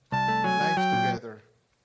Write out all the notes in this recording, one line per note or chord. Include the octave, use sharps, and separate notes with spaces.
C2 A5
A3
F#3 G#5
F#3
F#3 G5
A#2